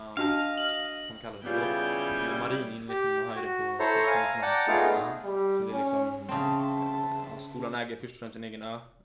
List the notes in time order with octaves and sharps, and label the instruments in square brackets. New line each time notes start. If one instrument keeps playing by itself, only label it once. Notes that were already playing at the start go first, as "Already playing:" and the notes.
[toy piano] D4 F#4 A5 [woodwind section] D#5 [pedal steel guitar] F5
[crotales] F#7
[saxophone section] C#3 G3 [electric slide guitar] B3 F4 [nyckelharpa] E4 G5
[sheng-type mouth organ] G4
F#4
E4 A4 C5 C#5 A#5
F5 G#5 A#5
D5 F#5 G5 A5 A#5
A3 B3 D#4 F4 G#4
[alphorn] G3
C#4
[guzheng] C#3 C4 [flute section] E5 A5 C6